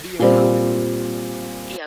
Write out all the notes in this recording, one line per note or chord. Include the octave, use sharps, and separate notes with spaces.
A#2 G3 C4